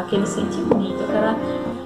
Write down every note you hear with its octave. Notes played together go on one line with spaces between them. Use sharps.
F3 G3 G#3 D#4 A#4
A#2 G3 C4 D4 D#4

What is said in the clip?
aquele sentimento, aquela,